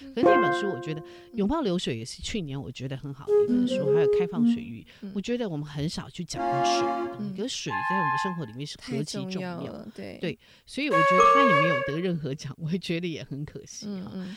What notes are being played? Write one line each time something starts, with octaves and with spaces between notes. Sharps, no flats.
F4 C5
G#4
B3
C5
G#4
A#3
A#3 C#4 F4
G#5 A5 C6
C#5
A#4 D6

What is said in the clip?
可是那本书我觉得《拥抱流水》也是去年我觉得很好的一本书，还有《开放水域》，我觉得我们很少去讲到水的东西，可是水在我们生活里面是何其重要，对。对，所以我觉得他也没有得任何奖，我会觉得也很可惜哈。